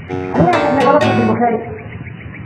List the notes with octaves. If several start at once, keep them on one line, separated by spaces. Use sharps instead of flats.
F#2
B2
D#3 D4 A4
D3 F#3 C#4 B4
D#2 A2 F#4 D#5